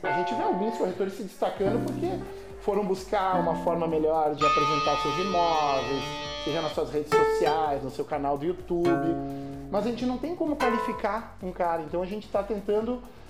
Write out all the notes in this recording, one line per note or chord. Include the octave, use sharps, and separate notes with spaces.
F#4 C#5 F5 A5
B2 G3 C4 D4 F4
G4
F3 C4 E4 D5 A5 G#6
D4 A4 D#6 D#7
A4
G5
C#3
A4 B4 C5 E5